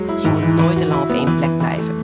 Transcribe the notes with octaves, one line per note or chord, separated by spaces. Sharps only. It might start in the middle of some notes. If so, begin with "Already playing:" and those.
Already playing: F#3 G#3
E4
G#2
E3
E3
F#4
E4
B3
E3
E3
E3
A3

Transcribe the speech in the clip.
Je moet nooit te lang op één plek blijven.